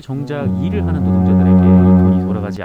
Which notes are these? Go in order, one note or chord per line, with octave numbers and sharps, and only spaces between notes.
B2
F#2
F2
F#2